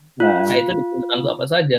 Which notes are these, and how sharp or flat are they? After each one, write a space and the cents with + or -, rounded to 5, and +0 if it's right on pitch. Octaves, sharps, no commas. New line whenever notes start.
F4 +0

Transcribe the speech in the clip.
Nah. nah itu digunakan untuk apa saja.